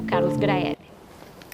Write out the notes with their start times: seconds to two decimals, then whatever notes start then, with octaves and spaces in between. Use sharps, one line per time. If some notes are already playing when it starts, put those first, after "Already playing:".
Already playing: A1
0.12 D3 A4 C5
0.37 D3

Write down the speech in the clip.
Carlos Graeb.